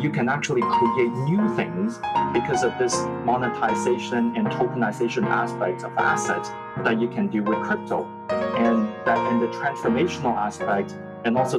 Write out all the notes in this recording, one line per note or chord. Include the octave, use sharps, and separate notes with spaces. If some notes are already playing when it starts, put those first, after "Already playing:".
Already playing: G#2 F3 A#3
G#2 F#3 A#3 C6
A#5
C6
A#2 F3 G#3
G#5
F2 C#3 G#3 A#5
G#5
F#5
F2 C#3 F3 A#3 C5
G#4
G#2 F3 G#3 A#4
C3 D#3 A#3
C3 F3 A#3
A#2 G#3 A#4
G#4
G#4
C3 F#3 A#3
C5
G#2 F3 G#3 A#4
G#2 F#3 A#3 D#5
C#5
C5
C#5
A#2 F3 A#3 C5
A#4
C5
F2 D#3 A#3
G#2 D#3 F#3 C#5
C3 F#3 A#3 D#5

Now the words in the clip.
you can actually create new things because of this monetization and tokenization aspect of assets that you can do with crypto. And that and the transformational aspect and also